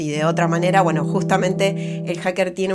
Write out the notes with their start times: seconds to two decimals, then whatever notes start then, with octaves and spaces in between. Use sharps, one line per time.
0.14 E3 G3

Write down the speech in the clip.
y de otra manera, bueno, justamente el hacker tiene